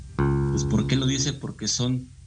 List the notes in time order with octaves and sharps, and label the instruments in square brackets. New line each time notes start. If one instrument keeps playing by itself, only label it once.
[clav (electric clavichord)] C#2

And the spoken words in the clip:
pues ¿por qué lo dice? Porque son